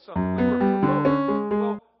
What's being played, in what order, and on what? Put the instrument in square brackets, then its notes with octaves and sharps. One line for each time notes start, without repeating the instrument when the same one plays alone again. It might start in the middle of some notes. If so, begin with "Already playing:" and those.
[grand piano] F#2
B3
G3
D3
C#4
G#3
G#3